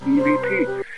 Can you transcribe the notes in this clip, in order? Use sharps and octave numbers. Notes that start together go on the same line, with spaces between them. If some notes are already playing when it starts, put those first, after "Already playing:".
Already playing: F2 C3 G3
C5
B4
G4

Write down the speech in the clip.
EVP.